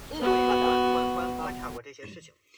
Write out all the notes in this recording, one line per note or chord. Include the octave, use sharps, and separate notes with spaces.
B3 F#4